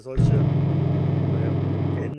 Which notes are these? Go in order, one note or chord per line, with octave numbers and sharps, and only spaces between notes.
G2 A#2 C#3 E3